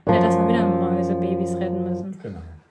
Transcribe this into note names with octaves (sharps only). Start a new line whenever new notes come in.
F#2 F3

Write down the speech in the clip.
Nicht, dass wir wieder Mäusebabys retten müssen. Genau.